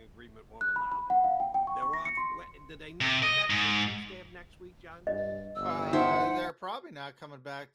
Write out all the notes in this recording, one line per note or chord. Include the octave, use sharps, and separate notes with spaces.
F#6
B5
B5
F#5
F5
G5
G5
C#6
C#6
A#6
C#7
C6
C3
D#5
G#2
G2 D#5
G1 E6
D#4 C5 E5 F#5